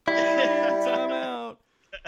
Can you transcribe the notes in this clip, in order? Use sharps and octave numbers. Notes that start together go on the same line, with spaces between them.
G3 E4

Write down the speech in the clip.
Alien. Time out.